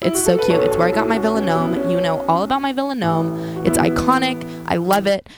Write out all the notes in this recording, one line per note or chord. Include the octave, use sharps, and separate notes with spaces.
E4
F#4
A4
B4
B1 B2 F#3 A4 C#5
A4 C#5
E4 A4
C#4 F#4
C#4
B3 E4
C#4
A1 A2 E3
F#4
B3 E4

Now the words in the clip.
It's so cute. It's where I got my Villanome. You know all about my Villanome. It's iconic. I love it.